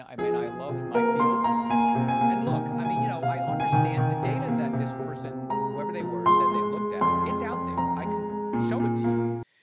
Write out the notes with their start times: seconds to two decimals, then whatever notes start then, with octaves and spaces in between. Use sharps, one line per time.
0.18 F3 G#4
0.44 F3
0.68 C3
0.94 A#3 A#4
1.20 A#3 C6
1.44 A#3 A#5
1.70 A#3 G#5
1.95 C3
2.08 G#5
2.21 A#3
2.47 D#3
2.72 A#3
2.85 G#5
2.96 C3
3.23 C3 F5
3.47 D#3
3.60 G#5
3.73 D#3
3.98 D#3
4.23 C3
4.48 A#3
4.73 C3
4.99 C3
5.25 C3
5.50 G#3 A#5
5.75 G#3
6.00 F3
6.26 G#3 C6
6.51 G#3
6.76 G#3
7.01 F2 C6
7.28 G#3
7.53 F2
7.77 F2 A#5
8.04 G#3
8.29 G#3
8.53 A#2
8.80 A#2
9.04 A#3